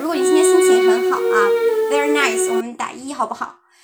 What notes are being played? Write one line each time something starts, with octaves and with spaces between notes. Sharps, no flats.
F#4
A#4
A4
F#4